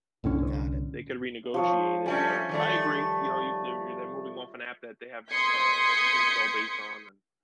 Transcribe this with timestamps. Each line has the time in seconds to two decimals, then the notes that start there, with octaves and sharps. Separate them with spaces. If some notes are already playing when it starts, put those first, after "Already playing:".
0.24 C2 A2 D3 C#4
1.54 F3 C#5
2.06 G3 A3 C#4 G#5
2.49 D#3 G3 A3
5.30 C6 D#6 G6 G#6 B6 C#7